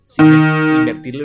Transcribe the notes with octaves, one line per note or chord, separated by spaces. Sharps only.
D#3